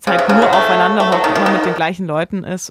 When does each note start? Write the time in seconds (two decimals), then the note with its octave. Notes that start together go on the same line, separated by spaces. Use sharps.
0.07 C#3
0.19 C3
0.29 C#3
0.42 F#3
0.53 A3
1.00 A3
1.12 F#3
1.24 D#3
1.35 D#3
1.46 D#3